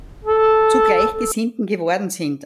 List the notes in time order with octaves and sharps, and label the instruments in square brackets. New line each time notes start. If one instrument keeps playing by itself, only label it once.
[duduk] A4